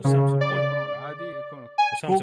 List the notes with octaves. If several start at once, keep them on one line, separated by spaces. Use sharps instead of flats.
C#3
D5
G#5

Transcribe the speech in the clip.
لو مو طيب؟ ال pro العادي يكون. وسامسونج